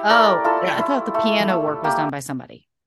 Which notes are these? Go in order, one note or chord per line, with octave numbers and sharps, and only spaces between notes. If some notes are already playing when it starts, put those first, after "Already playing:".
Already playing: E4 G4
A3 A#4 D5
E4 F4 A4
E4
A3
A3
A#3 G4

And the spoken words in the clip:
Oh, Yeah. I thought the piano work was done by somebody.